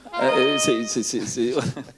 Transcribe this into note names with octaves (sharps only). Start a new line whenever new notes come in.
F4
A#4
D#5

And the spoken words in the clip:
euh, c'est,